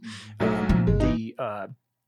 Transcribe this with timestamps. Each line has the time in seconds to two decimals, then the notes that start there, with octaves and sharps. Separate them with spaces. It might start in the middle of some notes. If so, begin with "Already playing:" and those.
0.40 B1 F#3 A3
0.69 A#2 F3
0.87 G1 G#3
1.00 E3 D#4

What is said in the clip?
Mm-hmm. Um, the uh,